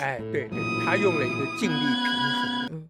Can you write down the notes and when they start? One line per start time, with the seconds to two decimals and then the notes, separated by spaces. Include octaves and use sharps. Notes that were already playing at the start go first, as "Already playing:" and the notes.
0.19 A2
0.52 A1 A#2 F#3 E4 D#6
1.63 B3 C#4 B5 F#6 G#6